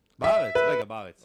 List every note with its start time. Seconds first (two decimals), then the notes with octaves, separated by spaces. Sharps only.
0.24 E5
0.55 B4